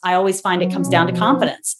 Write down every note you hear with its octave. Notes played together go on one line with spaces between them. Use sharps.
F#3
C#4
B2
F3
C5
B3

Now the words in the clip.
I always find it comes down to confidence.